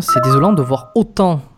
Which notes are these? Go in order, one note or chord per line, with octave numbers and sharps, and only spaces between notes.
E6
D#5
C6
D#6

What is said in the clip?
C'est désolant de voir autant